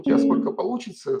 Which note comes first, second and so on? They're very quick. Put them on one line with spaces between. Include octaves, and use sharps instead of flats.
C#4 A3 A#3